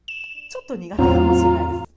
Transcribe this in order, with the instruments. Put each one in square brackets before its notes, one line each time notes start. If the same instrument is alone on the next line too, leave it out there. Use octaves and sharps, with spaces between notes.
[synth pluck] E7
[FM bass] E2 [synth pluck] A2 F#3 C4 [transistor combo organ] F4 [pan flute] A#5